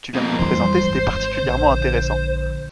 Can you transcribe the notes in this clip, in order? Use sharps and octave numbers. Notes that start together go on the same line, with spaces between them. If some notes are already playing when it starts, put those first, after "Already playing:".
F2 A#3
F2 E3 G3 C5
G#1
A#1 D3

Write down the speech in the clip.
tu viens de nous présenter, c'était particulièrement intéressant.